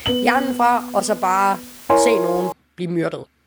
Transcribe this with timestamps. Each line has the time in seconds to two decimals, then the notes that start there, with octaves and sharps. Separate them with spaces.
0.06 B3 F#7
1.89 E4 A#4 C#5 G#5 C6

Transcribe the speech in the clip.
hjernen fra, og så bare se nogen blive myrdet.